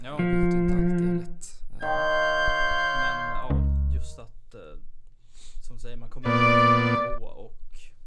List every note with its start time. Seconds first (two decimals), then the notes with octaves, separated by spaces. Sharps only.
0.19 F3
1.82 D#3 C#5 F5 C6 G6
3.50 C#2
6.25 A#2 B3 D5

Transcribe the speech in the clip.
Ja. Eh, Vilket inte alltid är lätt. Eh, Men ja, just att eh, som säger, man kommer inte upp i nivå och